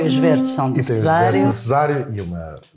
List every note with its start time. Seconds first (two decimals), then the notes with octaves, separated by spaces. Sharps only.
0.02 C4
1.31 C#4